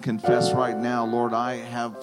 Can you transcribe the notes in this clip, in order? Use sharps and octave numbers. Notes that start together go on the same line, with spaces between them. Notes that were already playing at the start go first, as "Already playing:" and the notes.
F#4 A4 D5 F5 F#5